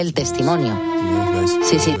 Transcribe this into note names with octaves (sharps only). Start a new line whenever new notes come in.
F4
E4
F4
A4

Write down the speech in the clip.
el testimonio. Lo es, lo es, Sí, lo sí. lo